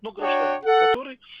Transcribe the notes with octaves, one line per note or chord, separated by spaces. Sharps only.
D4 F#4 C#5 G5
A4 F#5